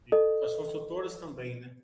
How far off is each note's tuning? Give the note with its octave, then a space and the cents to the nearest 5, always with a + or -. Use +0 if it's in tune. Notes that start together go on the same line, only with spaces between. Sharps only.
A4 +0 D#5 -30